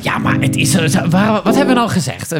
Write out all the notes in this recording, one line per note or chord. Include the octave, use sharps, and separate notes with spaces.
F#2 A#2 C#3 G#3 C4 D#4
D3 G3 C4 E4 F#4 G#4